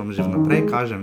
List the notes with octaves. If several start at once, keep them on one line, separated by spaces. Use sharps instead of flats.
F#2
D#3
G#3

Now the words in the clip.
vam že vnaprej kažem,